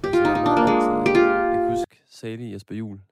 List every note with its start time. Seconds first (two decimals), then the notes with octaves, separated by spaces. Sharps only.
0.04 G4
0.13 F4
0.25 D#4
0.35 D#4
0.46 D4
0.57 A#3
0.67 G#3
1.06 G4
1.15 F4